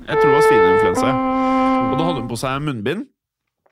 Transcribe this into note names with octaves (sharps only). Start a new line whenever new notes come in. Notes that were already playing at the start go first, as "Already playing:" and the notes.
A4
C4